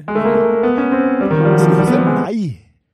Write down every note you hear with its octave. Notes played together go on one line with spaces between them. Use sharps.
G#3
A3
A#3
A#3
B3
C#4
C4
G3
D#3
F3
G3
F#3
F3
F#3
G3
B3
C4
G#3